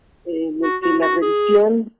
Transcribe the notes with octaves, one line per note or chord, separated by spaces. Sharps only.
F#4
F#4
F#4
G#4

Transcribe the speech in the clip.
en el que la revisión